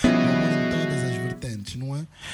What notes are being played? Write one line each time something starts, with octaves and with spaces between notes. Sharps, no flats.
F3 G3 B3 C#4 E4 F#4 G#4 D#5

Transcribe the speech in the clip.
do amor em todas as vertentes, não é?